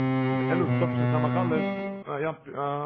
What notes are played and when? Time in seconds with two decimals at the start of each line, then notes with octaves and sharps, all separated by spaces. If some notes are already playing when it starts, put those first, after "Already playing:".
Already playing: C3
0.66 B2
0.95 B2
1.53 G3